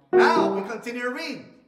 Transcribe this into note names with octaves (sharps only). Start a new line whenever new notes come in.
A#3 F#4
G3 E4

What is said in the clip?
Now we continue to read.